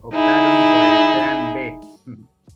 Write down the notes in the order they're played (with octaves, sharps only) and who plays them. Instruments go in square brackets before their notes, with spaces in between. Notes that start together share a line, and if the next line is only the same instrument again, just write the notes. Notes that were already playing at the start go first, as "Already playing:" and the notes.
[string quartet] D#4 E4 G#4